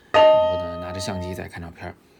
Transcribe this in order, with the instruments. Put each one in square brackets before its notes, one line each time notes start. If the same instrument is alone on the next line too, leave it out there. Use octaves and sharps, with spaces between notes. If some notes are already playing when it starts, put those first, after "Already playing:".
[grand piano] D#5 A5 F7